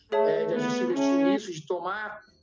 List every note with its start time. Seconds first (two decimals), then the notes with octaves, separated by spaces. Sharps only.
0.11 A3 G#4 C#5 E5 A5
0.53 B3
0.95 C#4 G#4 C#5 E5 A5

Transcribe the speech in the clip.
é, de a gente investir nisso, de tomar